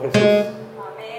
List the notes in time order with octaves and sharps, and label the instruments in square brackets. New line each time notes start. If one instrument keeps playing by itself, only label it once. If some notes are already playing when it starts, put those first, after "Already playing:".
[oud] G#3